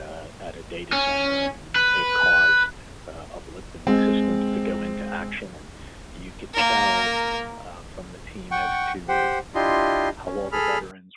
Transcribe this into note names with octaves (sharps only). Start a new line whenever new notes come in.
C#4
B4
G#3 C4
A#3 A#4
F#5 G5 C#6
G4 C5 F#5 G5
D4 E4 F4 G4 D#5 C6
C#4
G#4 A4 B5 F6